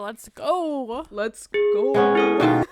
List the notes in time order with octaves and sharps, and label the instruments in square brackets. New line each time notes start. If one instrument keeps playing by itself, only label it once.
[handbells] G#4
[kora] G#3 B3 C#4
[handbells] E4 A4 D#6
[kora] B2 D#3 F4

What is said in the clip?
Let's go. Let's go.